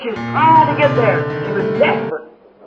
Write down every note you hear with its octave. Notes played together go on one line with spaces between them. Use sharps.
A#2
C3
D#3
D3
C3
D3
D3
D#3
G3
A3
A#3
A3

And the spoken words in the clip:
She was trying to get there. She was desperate.